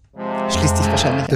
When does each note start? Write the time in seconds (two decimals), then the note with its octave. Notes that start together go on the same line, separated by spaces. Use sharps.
0.16 C3 F3 G#3
0.54 F2
0.83 C#3 A3